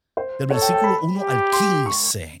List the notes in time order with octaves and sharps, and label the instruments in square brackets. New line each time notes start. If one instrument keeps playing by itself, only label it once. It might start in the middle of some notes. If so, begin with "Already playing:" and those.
[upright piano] C5
[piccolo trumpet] A4 [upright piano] C#5
[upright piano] G5
G5
B5
[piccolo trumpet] G4
[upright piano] C6
C#6